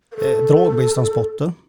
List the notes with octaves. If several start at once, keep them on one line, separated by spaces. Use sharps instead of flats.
A#4
A4